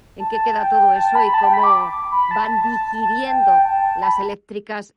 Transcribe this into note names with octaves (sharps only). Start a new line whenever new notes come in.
A5
G5
A5
B5
A5
G5
B5
D6
B5
A5
A5
A5
G5
A5
A5
B5